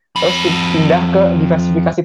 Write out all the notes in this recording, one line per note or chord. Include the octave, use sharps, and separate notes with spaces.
F2 B5